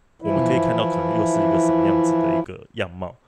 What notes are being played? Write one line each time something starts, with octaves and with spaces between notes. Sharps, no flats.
E3 F3 E4